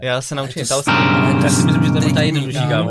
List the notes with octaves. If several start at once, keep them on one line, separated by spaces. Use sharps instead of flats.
B1 G2 C#3 G4 A#4 C5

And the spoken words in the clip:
Já se naučím italsky. Ale je to Já si myslím, že to je jednodušší, kámo.